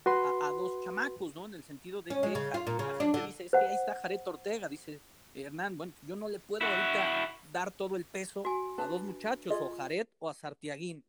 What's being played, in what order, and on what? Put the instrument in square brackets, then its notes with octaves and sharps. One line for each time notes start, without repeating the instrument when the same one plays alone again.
[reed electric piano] F#4 B4 C6
[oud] C#4
G#3
C#3
F4
A#2
C#3
D4
D3
[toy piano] C5 F#5
[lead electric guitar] E4 F#4
[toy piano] F#4 G#5
[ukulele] D4 B4 A5
F4 G#4 D#5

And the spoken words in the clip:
a, dos chamacos, ¿no? En el sentido de que la gente dice, es que ahí está Jared Ortega, dice Hernán, bueno, yo no le puedo ahorita dar todo el peso a dos muchachos, o Jared o a Sartiaguín.